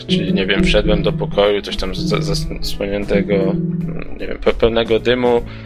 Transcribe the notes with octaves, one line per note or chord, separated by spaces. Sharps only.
E3 F#3
F3 G3
E3 F#3
D#3 F3
D#3 F3
F3 G3
F3
E3 F#3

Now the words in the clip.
Czyli, nie wiem, wszedłem do pokoju, coś tam zasłoniętego, mm, nie wiem, pe- pełnego dymu,